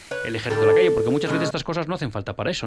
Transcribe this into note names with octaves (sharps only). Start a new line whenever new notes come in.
B4 C#5
G2 D3 G3 A4
B2 G#3 C#4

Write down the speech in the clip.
el ejército a la calle, porque muchas veces estas cosas no hacen falta para eso,